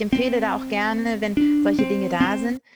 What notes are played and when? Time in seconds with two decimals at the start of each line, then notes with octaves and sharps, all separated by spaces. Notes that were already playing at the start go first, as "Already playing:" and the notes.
0.13 C4
1.37 D4
1.79 C4
2.21 C4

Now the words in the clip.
empfehle da auch gerne, wenn solche Dinge da sind,